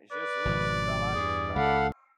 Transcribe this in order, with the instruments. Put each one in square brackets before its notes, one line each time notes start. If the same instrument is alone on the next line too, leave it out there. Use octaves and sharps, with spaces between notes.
[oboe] B4 [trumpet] D5
[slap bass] G#1 B2 F3
[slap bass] E2 G2 [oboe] G#4
[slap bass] C#2 [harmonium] A4 F5 F#5 [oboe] B5